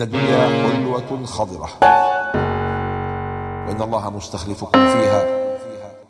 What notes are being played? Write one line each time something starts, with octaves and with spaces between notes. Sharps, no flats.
A#2 C#3 A#3
C#5 F#5 G#5 A5 F#6
F#1
C4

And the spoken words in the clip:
الدنيا حلوة خضرة. وإن الله مستخلفكم فيها